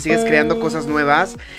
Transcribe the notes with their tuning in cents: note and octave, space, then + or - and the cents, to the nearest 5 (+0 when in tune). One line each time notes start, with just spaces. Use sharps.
A#3 -45
A#3 +20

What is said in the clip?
sigues creando cosas nuevas.